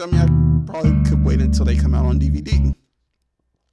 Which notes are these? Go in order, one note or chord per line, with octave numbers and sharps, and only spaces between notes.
D#2 B2
D2 D3 G3 A3
C#2